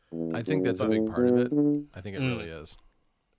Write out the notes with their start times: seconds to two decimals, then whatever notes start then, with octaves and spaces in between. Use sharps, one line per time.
0.12 E2
0.47 F#2
0.82 A2
1.17 B2
1.52 D3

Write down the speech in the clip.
I think that's a big part of it. I think it Mm. really is.